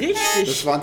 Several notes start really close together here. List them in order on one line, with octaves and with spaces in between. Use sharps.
A4 G#4 D#5